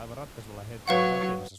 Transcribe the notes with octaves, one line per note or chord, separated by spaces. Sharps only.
F#3 B4 C#5 F5 F#5